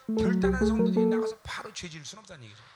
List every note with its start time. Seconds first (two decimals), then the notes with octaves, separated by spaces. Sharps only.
0.09 A3
0.17 A4
0.25 F#3
0.44 C2 G4
0.61 A3 G#4
0.79 F#3 A#4
0.96 A#3 A4